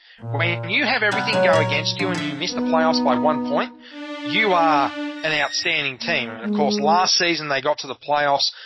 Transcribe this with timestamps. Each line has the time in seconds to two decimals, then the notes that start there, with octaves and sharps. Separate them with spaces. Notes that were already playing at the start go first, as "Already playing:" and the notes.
0.21 A#2
1.11 C3 G3 B3 F#6
1.33 F#3 G#3 C#5
1.53 A#2 A#4 C#5
1.99 F3 D4
2.14 A4 E5
2.51 B3 D#4
3.89 D4
5.14 A#6
6.01 A#3
6.42 G#3